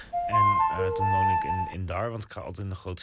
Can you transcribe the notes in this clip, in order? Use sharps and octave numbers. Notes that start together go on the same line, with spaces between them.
F5
C6
A5
A#4
A5
A5